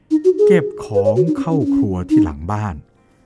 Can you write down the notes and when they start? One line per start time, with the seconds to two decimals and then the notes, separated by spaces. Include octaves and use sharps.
0.11 D#4
0.24 F#4
0.38 G#4
0.95 B4
1.05 C#5
1.16 F#4
1.27 D#4
1.36 C#4
1.51 C#4
1.60 D#4
1.65 C#4
2.10 D#4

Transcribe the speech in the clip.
เก็บของเข้าครัวที่หลังบ้าน